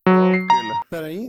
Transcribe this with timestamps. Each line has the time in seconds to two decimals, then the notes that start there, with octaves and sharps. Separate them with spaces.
0.06 F#3
0.34 C7
0.50 A#5